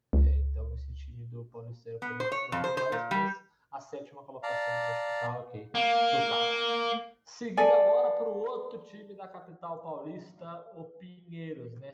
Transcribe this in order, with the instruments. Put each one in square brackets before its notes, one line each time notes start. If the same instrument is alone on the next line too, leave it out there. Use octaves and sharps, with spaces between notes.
[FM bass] C#2
[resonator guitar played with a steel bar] B3
C5
C#5
F2
C5
C5
A#2
G3
[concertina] D5 F5 A5 A#5
[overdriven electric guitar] A#3
[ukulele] G#4 A4 D5 G#5